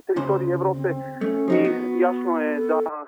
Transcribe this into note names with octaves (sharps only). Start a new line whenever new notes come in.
D2 C#3 C5
C4
A3 C#4
F3 D#4 F#4
B3 F#4
A4